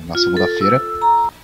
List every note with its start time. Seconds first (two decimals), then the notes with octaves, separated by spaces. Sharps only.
0.15 F4
0.37 A4
0.61 E6
1.02 A#5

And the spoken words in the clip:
na segunda-feira.